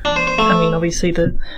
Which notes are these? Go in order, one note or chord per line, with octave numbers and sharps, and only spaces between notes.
D4
C5
C5
A3